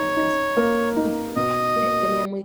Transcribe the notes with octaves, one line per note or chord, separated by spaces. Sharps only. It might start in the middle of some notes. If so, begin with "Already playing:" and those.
Already playing: D#4 C#5
D#4
A#3
D#4
B2 D#5
A#3